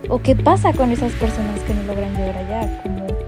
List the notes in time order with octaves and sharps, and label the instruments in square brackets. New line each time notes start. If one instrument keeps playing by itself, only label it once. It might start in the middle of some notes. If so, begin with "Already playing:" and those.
[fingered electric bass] G#2
B1